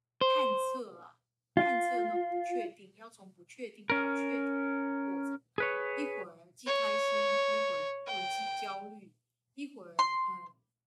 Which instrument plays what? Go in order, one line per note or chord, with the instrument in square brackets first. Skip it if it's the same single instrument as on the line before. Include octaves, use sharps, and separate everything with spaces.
[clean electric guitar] C5
F4
[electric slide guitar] C#4 A#4
G#4 B4 C#5
[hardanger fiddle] C#5
G5
[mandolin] C6